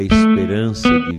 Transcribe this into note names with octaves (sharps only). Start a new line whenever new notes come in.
A3
B3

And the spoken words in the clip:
esperança de